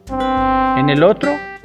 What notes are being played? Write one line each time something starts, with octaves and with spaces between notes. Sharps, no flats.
C4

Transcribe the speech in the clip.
En el otro,